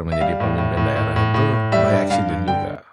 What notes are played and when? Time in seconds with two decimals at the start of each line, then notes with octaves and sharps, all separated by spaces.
0.12 E5
0.21 G3 F5
0.40 A2
0.58 A2
0.77 A2
0.96 A2
1.16 A2
1.34 A2
1.53 A2
1.72 G3 E5
1.90 G2
2.10 G2 F5
2.29 G2
2.47 D3 G5